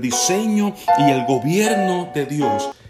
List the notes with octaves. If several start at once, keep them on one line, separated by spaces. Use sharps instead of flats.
F#4 B4 F#5 B5
B4 F5 A5
F#4 B4 D5 F#5
C#4 F4 G#4 C#5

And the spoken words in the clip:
diseño y el gobierno de Dios